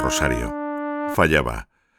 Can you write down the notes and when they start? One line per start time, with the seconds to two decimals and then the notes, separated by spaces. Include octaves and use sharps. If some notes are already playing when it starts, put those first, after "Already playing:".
Already playing: D#4
0.41 D4